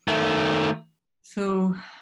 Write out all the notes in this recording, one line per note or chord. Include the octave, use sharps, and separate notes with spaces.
D#3 A3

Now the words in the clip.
So